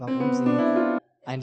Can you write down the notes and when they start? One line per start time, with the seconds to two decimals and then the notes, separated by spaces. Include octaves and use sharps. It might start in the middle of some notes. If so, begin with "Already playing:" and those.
0.07 C4
0.20 B3
0.46 D4
0.59 E4
0.76 F4